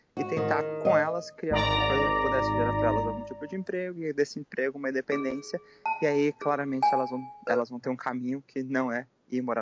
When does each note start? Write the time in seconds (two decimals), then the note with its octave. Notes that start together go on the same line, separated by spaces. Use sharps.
0.17 F#4
0.37 D#3
0.85 D#5
1.50 G#1 D5 A#5
5.12 G#4
5.86 A5
6.41 G#4
6.83 G#5
7.47 B4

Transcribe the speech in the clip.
e tentar com elas criar alguma coisa que pudesse gerar para elas algum tipo de emprego, e desse emprego uma independência, e aí claramente elas vão, elas vão ter um caminho que não é ir morar